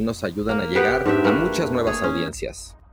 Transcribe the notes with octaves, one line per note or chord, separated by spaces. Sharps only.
A#3
B3 G4 B4
G#2 D4 G4 E5
A3 A#3 B4
G#4 C#5
C#4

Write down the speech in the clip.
nos ayudan a llegar a muchas nuevas audiencias.